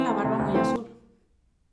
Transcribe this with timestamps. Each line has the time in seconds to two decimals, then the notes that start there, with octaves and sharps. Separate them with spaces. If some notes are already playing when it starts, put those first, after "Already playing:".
Already playing: E3 C4
0.09 A3
0.24 C3
0.39 D2
0.54 E3 A3 C4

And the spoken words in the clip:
la barba muy azul.